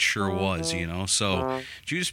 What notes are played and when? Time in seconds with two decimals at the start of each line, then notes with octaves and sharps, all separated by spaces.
0.19 G3
0.56 E3
1.31 C3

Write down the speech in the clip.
sure was, you know? So, Judas